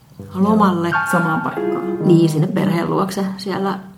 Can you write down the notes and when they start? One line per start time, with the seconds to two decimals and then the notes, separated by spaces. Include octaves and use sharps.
0.19 G2
0.92 G#5 A5 C#6 F6 G6
1.57 G3 E4 F4 G#4
2.00 D#3 G3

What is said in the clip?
lomalle. Joo, samaan paikkaan. Niin, sinne perheen luokse siellä